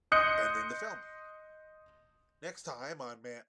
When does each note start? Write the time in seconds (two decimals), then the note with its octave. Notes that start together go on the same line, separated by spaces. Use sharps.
0.12 D#5 C6 D#6 F#6 G6 C#7